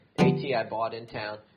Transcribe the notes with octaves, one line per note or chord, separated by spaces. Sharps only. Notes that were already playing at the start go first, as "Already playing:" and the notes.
D3 F3 G3 B3